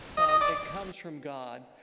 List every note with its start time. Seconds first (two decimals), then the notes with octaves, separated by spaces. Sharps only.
0.17 D#5
0.29 D#5
0.41 D5